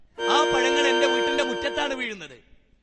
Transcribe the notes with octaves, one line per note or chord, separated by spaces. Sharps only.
F4 A#4 D5 G6